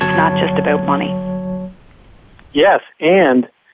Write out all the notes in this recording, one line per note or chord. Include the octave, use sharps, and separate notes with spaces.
G1 F#3 C#5 A5 G#6